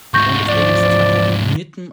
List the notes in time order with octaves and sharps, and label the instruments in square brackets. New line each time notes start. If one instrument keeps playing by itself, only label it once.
[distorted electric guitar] D2 G#2 [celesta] C#6 G6 A#6
[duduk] F3 [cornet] D5